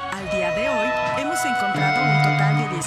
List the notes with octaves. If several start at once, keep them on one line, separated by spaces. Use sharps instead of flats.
D#5
A5
F#5
D3 F5 F#5